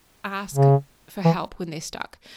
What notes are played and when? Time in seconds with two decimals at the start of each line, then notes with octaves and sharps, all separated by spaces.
0.54 C#3
1.25 E3